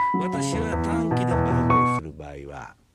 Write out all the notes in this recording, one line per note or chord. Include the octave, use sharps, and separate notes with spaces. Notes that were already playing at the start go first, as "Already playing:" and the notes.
Already playing: B5
F#3
C#3
E2
E2
E3
B2
E2
B2
B2 C#6